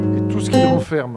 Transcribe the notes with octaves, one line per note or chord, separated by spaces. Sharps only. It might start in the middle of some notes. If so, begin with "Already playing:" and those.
Already playing: G#2 F#3
C4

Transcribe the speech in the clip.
et tout ce qu'il renferme.